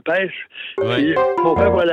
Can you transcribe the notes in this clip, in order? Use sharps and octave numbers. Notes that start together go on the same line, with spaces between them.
G4 C#5
G4 C5 F#5
F4 B5
F2 A#3 D5 F#5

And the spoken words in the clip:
pêche. Puis, mon père, pour aller